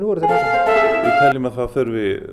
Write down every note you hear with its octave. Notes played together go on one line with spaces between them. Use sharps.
G#4
A4 F5
C5
A4 E5
G#4
F4
E4
D4 F5